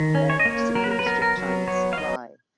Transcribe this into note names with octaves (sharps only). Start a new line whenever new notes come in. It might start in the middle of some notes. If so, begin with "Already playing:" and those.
Already playing: D#3
C#4
C#5
D#5
A#3 C#5
F#3 A#4
B4
A#4
B4
B3 A#4
A#4
F#3
B3 C#5
F5
F#3 D#5